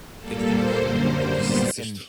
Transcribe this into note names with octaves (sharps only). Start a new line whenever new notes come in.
A#2 G3 A#3 A4
C5
F#2 D3 G3 A#3
C5
A#2 G3 B3